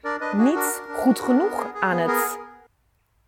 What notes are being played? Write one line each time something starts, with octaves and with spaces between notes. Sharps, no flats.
D4 A#4 D5
D4 B4 D#5
F#4 G#4
D4 A#4
D4
D4
F#4
D4
B3
G#4
G#4
B3
G#4 A#4